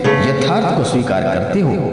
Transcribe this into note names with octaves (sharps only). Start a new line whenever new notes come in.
C#3 A3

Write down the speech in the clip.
यथार्थ को स्वीकार करते हो,